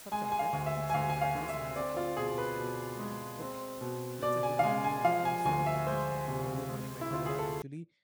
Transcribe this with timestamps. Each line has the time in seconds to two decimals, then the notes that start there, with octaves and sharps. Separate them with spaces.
0.11 G#3 G#5
0.32 G#5
0.39 F5
0.53 D2
0.66 E5
0.90 G#5
0.94 D2 F5
1.10 G#5
1.21 F5
1.35 D3
1.49 E5
1.76 C4 D5
1.97 F4
2.17 B2 G#4
2.38 B4
2.58 B2
3.00 G#3
3.41 C4
3.81 B2
4.22 B2 D5
4.43 G#5
4.59 F5
4.64 G#3 G#5
4.84 G#5
5.04 F3 F5
5.25 G#5
5.45 D2 G#5
5.66 E5
5.86 G#3 C5
6.28 C3
6.69 G#3
7.01 E4
7.10 D2 F4
7.26 G#4
7.39 A4